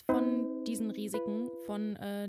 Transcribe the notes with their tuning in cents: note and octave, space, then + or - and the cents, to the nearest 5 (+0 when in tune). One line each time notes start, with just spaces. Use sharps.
C4 +0 D#4 +40 B4 +45
F4 -45 B4 +0